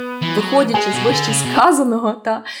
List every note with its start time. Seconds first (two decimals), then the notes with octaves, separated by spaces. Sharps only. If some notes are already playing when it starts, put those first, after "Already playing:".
Already playing: B3
0.22 E3
0.39 F#3
0.74 G#3 G#4
0.93 B2
1.10 D3
1.28 C#3
1.45 B2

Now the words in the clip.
Виходячи з вище сказаного, та